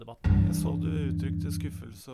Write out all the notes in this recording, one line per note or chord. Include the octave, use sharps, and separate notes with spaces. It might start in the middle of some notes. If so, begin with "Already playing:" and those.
E2 G2